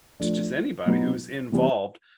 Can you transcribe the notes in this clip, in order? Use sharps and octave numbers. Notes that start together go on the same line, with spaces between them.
F3 A3 D4
B2 F#3 B3 D#4
C3 E3 G3 B3